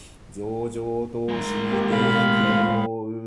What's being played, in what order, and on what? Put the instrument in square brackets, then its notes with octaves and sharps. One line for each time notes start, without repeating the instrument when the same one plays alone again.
[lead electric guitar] G#3 A#4
[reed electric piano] A#3 G4
[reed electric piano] B2 [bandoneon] F5 B5
[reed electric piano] A2 C5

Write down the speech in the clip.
上々として身を